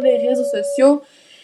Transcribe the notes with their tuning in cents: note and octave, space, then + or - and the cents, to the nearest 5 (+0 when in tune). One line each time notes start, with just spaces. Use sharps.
C#5 +40